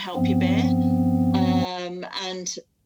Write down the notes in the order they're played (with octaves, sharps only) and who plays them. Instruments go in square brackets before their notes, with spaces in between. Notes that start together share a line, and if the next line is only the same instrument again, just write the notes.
[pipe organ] G2 F3 B3 C4